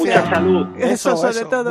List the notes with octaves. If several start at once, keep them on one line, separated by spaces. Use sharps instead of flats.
F3
G2
F#2